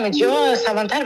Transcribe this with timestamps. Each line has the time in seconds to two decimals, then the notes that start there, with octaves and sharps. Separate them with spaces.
0.12 D4
0.22 G4
0.33 A#4